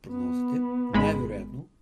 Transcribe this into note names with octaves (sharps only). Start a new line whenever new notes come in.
B3
G#1 G#3 B5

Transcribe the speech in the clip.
прогнозите, най-вероятно